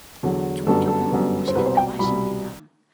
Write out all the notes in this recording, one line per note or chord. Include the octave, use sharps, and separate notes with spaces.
E2 D3 F#3
G1 F#2 D3 G3 B3 A4
A4
G1 F#2 D3 G3 B3
C5
C2 B2 G3 B4
C5
G5
C2 B2 G3 B5